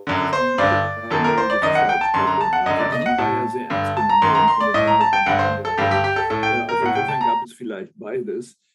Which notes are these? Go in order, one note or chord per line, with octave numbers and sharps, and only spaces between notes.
F#2 D3
C5
G2 D3 D5
F#2 D#3 A4
A#4
C5
D5
F#2 D#3 D#5
F#5
G5
A5
F#2 D3 C6
A#5
A5
F#5
F#2 D3 D#5
D5
D#5
F#5
A2 A5
G2 D3
A5
A#5
F#2 D#3 C6
A#5
C6
D5
A2 D#5
A#5
A5
G5
G2 D3 F#5
C5
A4
G2 D3 G4
G4
G4
A4
A2 A4
G5
A#4
A2 F#5
G5
A5
A#5